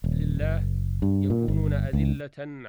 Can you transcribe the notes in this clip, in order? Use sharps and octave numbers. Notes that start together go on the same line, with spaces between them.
D#1
F#1
G2
A#2
G1
C#2